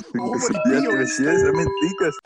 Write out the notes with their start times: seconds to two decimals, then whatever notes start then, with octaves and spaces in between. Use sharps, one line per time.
0.19 B5
0.54 D#5
0.69 D#4
0.90 A6
1.10 G#6
1.27 G4
1.55 B5
1.77 F7
1.98 E6